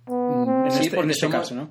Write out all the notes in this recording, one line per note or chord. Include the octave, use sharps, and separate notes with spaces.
B3
C4